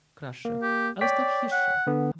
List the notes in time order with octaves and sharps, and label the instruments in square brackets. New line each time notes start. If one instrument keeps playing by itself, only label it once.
[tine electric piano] A#3
[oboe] G4
[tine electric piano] C#5 G5 B6 [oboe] D5
[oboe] F#5
[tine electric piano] D3 B3